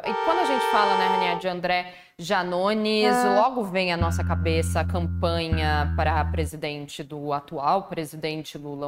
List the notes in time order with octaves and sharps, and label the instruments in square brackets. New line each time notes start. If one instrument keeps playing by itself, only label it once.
[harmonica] G4 A4 A#4
[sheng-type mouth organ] B3
[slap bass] F2
E2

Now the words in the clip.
E quando a gente fala, né, Ranier, de André Janones, logo vem à nossa cabeça a campanha para presidente do atual presidente Lula.